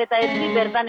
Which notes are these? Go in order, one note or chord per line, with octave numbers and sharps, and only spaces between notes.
C#4
A3
G#3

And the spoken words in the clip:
eta etzi bertan